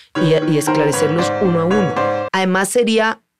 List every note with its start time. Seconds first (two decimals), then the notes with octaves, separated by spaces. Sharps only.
0.15 D#3 B4 C#5
0.42 D#3
0.67 D#3 A#4 C5
0.93 G#2 B4 C#5
1.18 G#2 C5 D5
1.45 G#2
1.70 G#2 B4 C#5
1.96 G#2 C5 D5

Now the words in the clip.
y, y esclarecerlos uno a uno. Además sería,